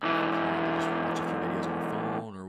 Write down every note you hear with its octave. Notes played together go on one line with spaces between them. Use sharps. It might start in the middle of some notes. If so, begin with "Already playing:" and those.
B1 E3